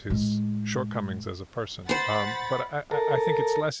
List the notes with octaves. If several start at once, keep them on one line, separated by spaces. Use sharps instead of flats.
A2 G#3
C5 F#5 B5 C6 A6
A4 A#4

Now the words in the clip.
his shortcomings as a person. Um, but I, I, think it's less